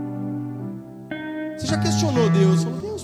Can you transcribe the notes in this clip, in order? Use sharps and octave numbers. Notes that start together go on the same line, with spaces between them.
D#4
G#2
E3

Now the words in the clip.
Você já questionou Deus? Falou: Deus,